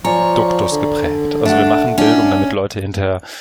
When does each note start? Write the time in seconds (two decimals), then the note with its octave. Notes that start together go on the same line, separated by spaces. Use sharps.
0.05 F3 C#5 D5 G#5 A#5
0.72 D3
1.45 A3 D4 E5 F#5
1.98 C#4 D4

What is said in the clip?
Duktus geprägt. Also wir machen Bildung, damit Leute hinterher